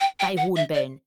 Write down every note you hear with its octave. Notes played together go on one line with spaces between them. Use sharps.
G5
G5
F#5
E5
D5